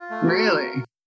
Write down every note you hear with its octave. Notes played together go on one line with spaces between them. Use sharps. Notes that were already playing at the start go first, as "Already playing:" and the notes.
Already playing: F4
A3
F#4 A#4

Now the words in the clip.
Really?